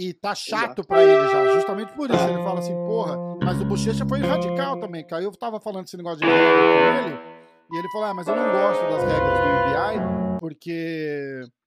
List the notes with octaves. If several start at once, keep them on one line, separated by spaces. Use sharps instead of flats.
G4 E5
F3
C#2
F3
E3 B3
B5
B2 G#3 D4 D#4 C5 C#5 E5
F#1 C2 F4 B4
F1 F#2 A2